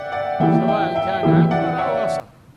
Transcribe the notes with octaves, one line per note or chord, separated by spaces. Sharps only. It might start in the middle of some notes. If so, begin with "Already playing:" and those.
Already playing: D5 E5 F#5 G5
D5 F#5
E3 A#3 E4 G4 E5 G5
E5 G5
E5 G5
E3 A#3 E4 G4 E5 G5
D5 F#5
C#5 E5